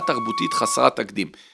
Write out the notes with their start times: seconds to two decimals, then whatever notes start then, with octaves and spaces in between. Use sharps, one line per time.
0.01 C#6